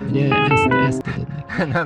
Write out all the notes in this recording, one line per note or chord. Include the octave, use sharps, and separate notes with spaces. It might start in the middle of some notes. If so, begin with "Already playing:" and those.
Already playing: C3 G#3 C#4
D#3
G#4
C3
A4
C3
B4